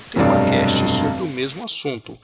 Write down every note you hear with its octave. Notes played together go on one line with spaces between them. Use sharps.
F1 B1 G2 D5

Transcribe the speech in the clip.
TemaCast sobre o mesmo assunto.